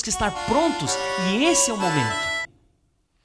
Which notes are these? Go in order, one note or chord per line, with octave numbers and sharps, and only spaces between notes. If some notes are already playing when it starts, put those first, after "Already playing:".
F#4
D4 F4
G3 C#5 F#5
C#5 B5
D3 B4 A5
E5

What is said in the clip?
que estar prontos e esse é o momento.